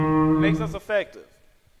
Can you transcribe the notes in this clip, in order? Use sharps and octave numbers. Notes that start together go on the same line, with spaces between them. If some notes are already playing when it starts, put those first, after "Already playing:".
Already playing: D#3